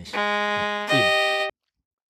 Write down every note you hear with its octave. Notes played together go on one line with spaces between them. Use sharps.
G#3
G4 D#5